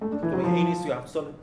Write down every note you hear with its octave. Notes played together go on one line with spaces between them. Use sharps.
A3
D4
E3
F#3
F3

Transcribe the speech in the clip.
تو مگه عین 37 سال